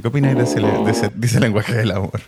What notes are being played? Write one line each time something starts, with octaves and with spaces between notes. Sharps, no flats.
F#1
D2
A1
A#2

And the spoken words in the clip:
¿Qué opináis de ese, de ese, de ese lenguaje del amor?